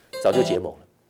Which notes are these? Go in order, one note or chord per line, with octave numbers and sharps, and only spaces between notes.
C5
C3 E3 G3 B4